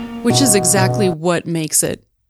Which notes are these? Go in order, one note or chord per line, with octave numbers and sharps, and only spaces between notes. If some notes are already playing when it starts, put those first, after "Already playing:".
Already playing: A#3
B2
B2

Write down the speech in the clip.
which is exactly what makes it